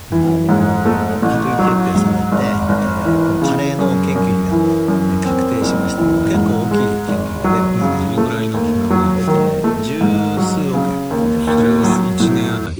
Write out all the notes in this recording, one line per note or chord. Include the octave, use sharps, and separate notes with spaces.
E3
G#2
A3
A1
F#3
G#2
G#1
G#1
E3
C#3
F#2
F#2
E3
F#2
C4
F#1
E3
G#2
G#3
G#1
F#3
C#3
A3
D#2
F#3
D#3
A3
G#2
F#3
C#3
D#2
D#2
F#3
A2